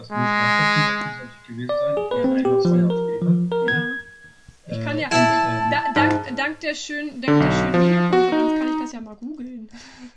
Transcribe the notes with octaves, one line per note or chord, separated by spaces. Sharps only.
G#3
D5
G#4
B4
C4
G4
F3
A#4
F3
A#4
G#6
E4 E5 A5
G#2 A5
D3
B1
F3
F#4
D#4